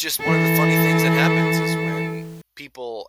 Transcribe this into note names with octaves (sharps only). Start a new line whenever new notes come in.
E3 A4